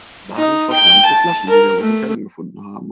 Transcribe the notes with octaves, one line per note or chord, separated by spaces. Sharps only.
D#4
G5
A5
A#4
A3